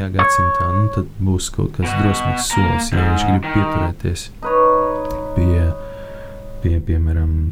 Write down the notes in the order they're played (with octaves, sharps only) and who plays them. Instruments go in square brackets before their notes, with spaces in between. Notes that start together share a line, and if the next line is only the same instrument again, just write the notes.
[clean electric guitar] C#5
[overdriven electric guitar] B2 F#4
A#3 A#5
E2 G#2
D#3
[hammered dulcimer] D#4 B4 C#5